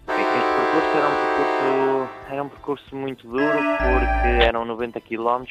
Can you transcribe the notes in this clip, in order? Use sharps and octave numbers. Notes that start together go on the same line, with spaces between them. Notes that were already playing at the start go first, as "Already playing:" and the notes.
D#4 E4 F#4 G4 A4 C5
D4 E5 A#5 G#6
D#7
A1 D5 G5 G#6